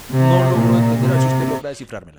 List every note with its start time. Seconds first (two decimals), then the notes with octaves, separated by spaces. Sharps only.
0.11 C3
0.56 A#2
1.01 C3